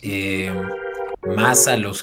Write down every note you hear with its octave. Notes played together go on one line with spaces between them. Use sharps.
D4
G4 A#4 B4 F5 G5
F#4 G#4 A#4 C#5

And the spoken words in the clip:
eh, más a los